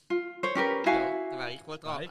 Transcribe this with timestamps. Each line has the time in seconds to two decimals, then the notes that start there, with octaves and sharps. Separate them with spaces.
0.10 F4
0.43 C5 C#5
0.55 C#4 G4 A#4 B4
0.86 E4 F#4 F5 G#5